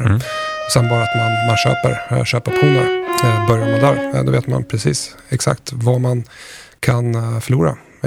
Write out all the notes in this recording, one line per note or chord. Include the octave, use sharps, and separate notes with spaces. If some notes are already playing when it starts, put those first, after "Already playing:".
D#5
F5
F#4
F4
C#4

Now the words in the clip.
Mm. Och sen bara att man, man köper, äh, köper optioner. Börjar man där, då vet man precis exakt vad man kan förlora